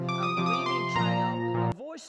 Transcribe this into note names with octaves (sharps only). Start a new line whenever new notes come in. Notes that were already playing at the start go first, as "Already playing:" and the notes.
Already playing: C3 F3
D6
D#6
C3 F3 D6
D#6
D6
C6
A#2 F3 A#5
A#2 F3